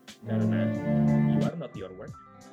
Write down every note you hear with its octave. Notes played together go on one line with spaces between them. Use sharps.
A2 F3 G#3
D4
D2 D3 F3
D4